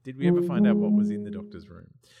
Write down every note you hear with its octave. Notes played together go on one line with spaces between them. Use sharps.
F3
G#3